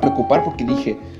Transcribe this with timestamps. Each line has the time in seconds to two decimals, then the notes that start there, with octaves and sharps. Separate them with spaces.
0.02 C#4 G5
0.35 G#4
0.68 C#4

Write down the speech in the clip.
preocupar porque dije,